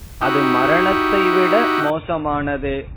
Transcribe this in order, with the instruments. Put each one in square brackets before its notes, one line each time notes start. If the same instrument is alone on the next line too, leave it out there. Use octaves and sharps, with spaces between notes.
[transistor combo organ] D#4 E4 F#4 G4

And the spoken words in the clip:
அது மரணத்தை விட மோசமானது.